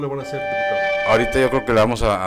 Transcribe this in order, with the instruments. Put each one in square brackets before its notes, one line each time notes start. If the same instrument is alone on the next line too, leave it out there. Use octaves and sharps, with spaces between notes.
[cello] D5 G5